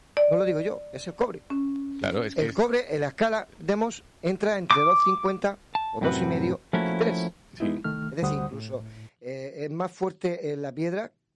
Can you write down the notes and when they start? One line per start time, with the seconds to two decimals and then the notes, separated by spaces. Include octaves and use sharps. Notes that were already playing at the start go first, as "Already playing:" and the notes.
0.17 D5
1.50 C#4
4.71 D6
5.75 A5
6.01 F#2 A2 C3 C4 F#4 B4
6.73 F3 A3 A#3 C#4 E4 F#4
7.60 G#3 B3 D#4 E4
7.84 C2 D#3 A3 F6
8.22 D2 D3 G3 C5 F#5 D#6
8.53 A2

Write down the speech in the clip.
no lo digo yo, es el cobre. Claro, es que El cobre en la escala de Mohs entra entre 2,50 o 2,5 y 3. sí, Es decir, incluso eh, es más fuerte en la piedra